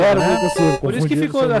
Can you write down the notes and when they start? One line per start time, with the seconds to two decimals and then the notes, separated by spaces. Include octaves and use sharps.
0.18 D5 A5 A#5
0.56 G4 C#5 G#5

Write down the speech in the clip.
Era né? Lucas Silva. Por isso que ficou, né?